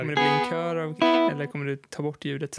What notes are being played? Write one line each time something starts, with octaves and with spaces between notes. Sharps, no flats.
B3 G#4
B3 E4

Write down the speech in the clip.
Kommer det bli en kör av, eller kommer du ta bort ljudet?